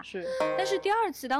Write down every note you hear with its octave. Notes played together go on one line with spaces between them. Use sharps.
C5
D#3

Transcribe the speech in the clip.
是，但是第二次当。